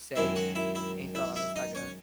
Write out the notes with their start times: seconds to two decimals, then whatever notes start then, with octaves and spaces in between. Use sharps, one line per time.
0.15 F#2 D#3 G#3 E4 E5
0.36 F#4 F#5
0.55 E4 E5
0.75 E4 E5
1.15 E4 E5
1.36 E4 E5
1.56 D#4 D#5
1.75 C#4 C#5